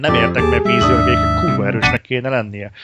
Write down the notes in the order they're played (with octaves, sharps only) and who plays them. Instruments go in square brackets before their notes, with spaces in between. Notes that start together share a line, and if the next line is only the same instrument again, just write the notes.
[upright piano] F2 [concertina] G4 D5
[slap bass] D#2 A#3 [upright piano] G4 G#4 [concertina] A5 D6
[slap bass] G3 [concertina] E5
[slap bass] D#2 G#2 [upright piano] D4 D#6 F#7
[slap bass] C3 G3
[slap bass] D1 B1 B2 [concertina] D4 F#5 [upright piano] A6 B6 D#7